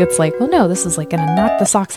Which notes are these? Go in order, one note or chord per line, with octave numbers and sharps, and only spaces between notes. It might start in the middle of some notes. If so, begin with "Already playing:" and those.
Already playing: F#4 B4
F#4
C#4
C#4 G#5
F#5
E5
D#5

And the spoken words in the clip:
it's like, well, no, this is like gonna knock the socks